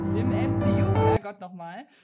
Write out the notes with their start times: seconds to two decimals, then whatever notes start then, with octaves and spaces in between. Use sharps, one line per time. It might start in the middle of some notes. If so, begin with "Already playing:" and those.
Already playing: A1 G2 E3
0.26 A1 G2 E3
0.61 A1 G2 E3 D5
0.95 E3 A4